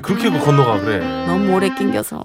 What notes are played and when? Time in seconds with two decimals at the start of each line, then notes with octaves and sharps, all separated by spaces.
0.08 A#3
0.20 C4
0.32 D4
0.44 D#4
0.72 D4
1.01 C4